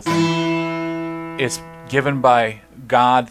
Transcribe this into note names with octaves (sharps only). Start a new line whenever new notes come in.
E3 E4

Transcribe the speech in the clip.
thing. It's given by God